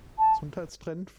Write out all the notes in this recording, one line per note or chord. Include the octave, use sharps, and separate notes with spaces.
A5